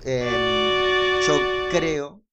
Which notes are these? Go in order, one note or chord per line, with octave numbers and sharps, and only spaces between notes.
F#4 D5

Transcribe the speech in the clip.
em, yo creo